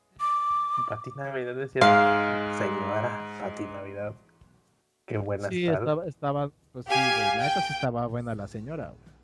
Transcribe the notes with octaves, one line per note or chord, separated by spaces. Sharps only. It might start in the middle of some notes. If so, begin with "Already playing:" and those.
D6
G#2 G#3 F5
G4 F5 G#5
G5